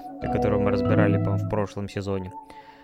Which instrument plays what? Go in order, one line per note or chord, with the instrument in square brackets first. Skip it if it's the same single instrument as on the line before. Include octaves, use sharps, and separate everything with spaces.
[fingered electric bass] C2 [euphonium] B3 [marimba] D#5 F#5 [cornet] E5
[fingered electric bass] G#2 C4 [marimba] E3 F3 D#4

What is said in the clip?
которую мы разбирали, по в прошлом сезоне.